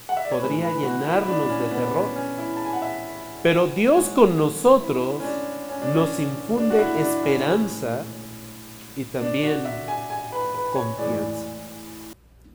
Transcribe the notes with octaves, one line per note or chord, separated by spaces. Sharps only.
F#5
E5
D5
C#5
A2 E3 G#3 B4
B4
F#4
E4
E4
D4
D4
C#4
B3
C#4
C#4
E4
A5
G#5
F#5
E5
G#2 G#3 C#5
E4
C#4
D4
C#4
D4
C#4
D4
F#4
E4
E4
D4
C#4
A2 G#3
D4
F#4
E5
G#5
G#5
B4
B4
C#5
A2 E3 G#3 D5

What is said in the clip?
podría llenarnos de terror. Pero Dios con nosotros nos infunde esperanza y también confianza.